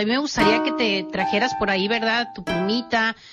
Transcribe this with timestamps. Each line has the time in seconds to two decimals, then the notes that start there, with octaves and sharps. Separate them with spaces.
0.39 D#4 F#4 D#6 F#7
1.19 G5 A5
2.47 E4 G5